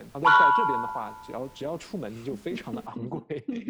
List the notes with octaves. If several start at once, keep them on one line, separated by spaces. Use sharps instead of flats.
A5 B5 C#6 F6 F#6